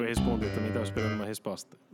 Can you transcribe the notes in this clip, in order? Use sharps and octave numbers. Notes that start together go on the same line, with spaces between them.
C2
G2
G#2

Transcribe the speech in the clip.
eu ia responder, também tava esperando uma resposta.